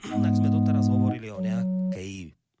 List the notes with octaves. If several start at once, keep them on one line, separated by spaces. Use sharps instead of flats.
G#2 G#3 B3
F#3